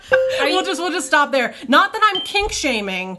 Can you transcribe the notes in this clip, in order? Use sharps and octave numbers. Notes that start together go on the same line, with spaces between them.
C5
G7